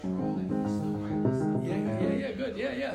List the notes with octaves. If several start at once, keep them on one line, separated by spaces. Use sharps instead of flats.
F#2
D#3 G#3 C4
F#2
D#3 G#3 C4
G#2
D#3 G#3
G#2
D#3 G#3
C3
D#3 G#3
C3
D#3 G#3
A2
F3 G#3 C#4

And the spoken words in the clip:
control, that he still might listen a little Yeah, bit? yeah, yeah, good. Yeah, yeah.